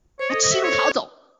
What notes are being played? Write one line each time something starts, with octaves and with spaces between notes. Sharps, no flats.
C5 C#5
D#5
A4
D#5
C5
E5
C#5